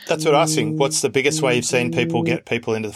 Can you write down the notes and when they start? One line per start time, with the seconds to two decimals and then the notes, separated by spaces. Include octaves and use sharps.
0.16 D#3
1.29 D#3
1.71 E3